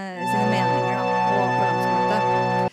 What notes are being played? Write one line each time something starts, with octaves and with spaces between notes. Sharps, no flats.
B2 F#3 B3 A5
A5